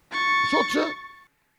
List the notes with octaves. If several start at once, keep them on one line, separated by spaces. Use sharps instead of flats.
C#6 A6